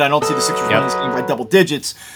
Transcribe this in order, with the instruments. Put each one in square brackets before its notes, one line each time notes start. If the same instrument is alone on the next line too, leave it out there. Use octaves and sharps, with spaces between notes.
[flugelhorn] F#3 [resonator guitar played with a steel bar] A4 [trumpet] B4 [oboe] D#5